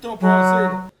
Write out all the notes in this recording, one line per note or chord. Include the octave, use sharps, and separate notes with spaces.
F#3